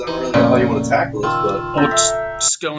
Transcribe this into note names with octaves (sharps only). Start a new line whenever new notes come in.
E3 D#4
F2 A#2 C#3 A3 A#3
D#3 F4 E6
A4 G5 A#5
E5